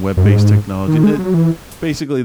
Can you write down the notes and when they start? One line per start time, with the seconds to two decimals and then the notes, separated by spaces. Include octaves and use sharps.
0.17 F#2
0.25 G#2
0.88 D#3
1.04 G#3
1.18 F#3
1.34 E3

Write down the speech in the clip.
web-based technology. It, basically,